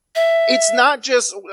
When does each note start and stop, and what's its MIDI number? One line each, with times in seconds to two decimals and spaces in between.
0.16 0.79 76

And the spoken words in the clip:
It's not just,